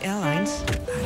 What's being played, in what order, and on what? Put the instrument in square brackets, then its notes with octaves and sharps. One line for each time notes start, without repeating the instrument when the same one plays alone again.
[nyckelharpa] D4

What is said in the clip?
Airlines